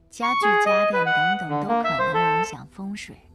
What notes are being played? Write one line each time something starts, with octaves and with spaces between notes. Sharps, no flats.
C#6
G#4
D#5
B4
F#5
D3
A#3
E5
C5
A4